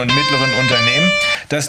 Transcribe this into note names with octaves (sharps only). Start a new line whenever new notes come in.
C5
D5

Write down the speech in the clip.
und mittleren Unternehmen, dass